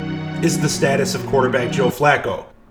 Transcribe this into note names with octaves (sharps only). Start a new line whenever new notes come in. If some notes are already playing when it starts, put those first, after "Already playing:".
Already playing: F#2 D#3 F#3 F#5
A#2 F#3
F#2 D#3 F#3 F#5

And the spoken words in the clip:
is the status of quarterback Joe Flacco.